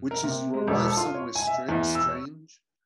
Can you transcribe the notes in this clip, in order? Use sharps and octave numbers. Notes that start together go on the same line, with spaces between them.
A#4
C3
G#3
E1
A4
F4
C#5
G#5
E5
E2
E6
C#5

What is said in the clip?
which is you arrive somewhere stra- strange,